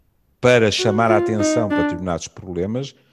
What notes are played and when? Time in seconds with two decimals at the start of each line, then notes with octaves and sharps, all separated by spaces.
0.78 F#4
1.08 F4
1.39 D#4
1.70 D4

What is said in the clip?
para chamar a atenção para determinados problemas,